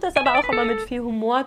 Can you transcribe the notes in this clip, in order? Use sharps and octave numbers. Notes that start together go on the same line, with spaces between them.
G#5
E5
D5
B4
A4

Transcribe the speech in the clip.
das aber auch immer mit viel Humor